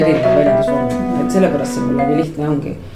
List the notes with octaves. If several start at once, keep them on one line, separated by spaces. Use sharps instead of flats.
F3 D#5
F#3 E5
G3 E5
B3
F5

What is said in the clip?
erinevad väljendusvormid, et sellepärast see mulle nii lihtne ongi.